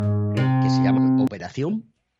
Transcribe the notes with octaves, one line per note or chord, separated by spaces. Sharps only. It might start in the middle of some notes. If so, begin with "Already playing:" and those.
Already playing: G#2
C3